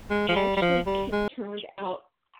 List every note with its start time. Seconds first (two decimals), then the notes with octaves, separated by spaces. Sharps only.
0.10 G#3
0.29 F3
0.36 G3
0.57 G3
0.62 F3
0.86 G3
1.12 G#3